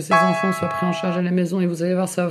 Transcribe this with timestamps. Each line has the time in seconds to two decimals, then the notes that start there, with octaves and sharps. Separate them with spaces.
0.11 E5 G#5 C#6 G#6